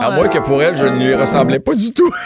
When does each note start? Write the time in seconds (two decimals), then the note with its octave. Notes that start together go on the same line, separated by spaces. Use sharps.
0.22 E4 F#4 G4 A4 E5 F5
0.54 C4
0.79 G3 A#3 G#4 D5 D#5 F5
1.14 A3 E4 G4 A#4 D#5 F5
1.31 D3 E3 F#3 G3 A#3 B3